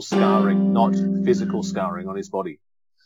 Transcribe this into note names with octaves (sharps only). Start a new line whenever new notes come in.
F2 G3 F4 G4 D5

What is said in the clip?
scarring, not physical scarring on his body.